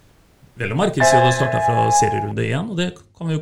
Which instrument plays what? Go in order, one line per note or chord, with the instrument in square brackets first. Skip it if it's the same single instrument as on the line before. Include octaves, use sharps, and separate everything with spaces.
[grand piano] C5 E5 A6 [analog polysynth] G#5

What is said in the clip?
Vel å merke hvis vi hadde starta fra serierunde 1, og det kan vi jo